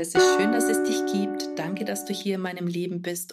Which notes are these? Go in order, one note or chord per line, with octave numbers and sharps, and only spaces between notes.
D4 F#4 F#5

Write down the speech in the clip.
Es ist schön, dass es dich gibt. Danke, dass du hier in meinem Leben bist.